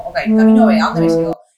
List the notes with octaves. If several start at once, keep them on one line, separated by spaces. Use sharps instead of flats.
A3
E3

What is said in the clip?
Ok, camino B, ¿a dónde me llevo?